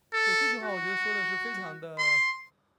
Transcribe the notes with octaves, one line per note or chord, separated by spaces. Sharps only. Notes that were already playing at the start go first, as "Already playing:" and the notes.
A4
F#4
C6